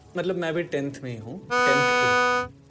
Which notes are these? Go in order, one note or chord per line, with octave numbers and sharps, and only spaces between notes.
B3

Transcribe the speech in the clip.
मतलब मैं भी टेंथ में ही हूँ टेंथ ए